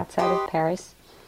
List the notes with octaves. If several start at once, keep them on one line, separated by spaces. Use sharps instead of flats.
G4 B4 D#5 C6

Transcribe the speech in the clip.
outside of Paris.